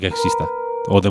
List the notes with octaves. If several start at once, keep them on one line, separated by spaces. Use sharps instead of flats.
A#4 B4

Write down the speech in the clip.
que exista. O de